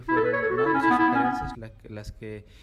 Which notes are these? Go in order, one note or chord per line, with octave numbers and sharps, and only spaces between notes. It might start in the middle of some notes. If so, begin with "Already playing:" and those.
E4
A4
B4
C#5
A4
F#4
A4
E4
C#4
E4
B3
E4
B3
C#4
B3